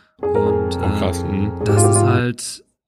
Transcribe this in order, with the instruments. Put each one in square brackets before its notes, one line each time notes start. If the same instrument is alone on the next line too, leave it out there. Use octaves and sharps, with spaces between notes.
[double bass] F2 [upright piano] G#4
[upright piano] A#4
G#4
[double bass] G#2 [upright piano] G#4
[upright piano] G4
F4
G4
F4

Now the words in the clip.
Und oh, krass, äh, das ist halt